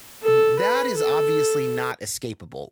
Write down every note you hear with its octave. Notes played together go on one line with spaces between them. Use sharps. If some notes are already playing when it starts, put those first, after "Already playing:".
A4
B4
A4